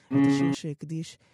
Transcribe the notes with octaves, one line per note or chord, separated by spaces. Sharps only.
C#3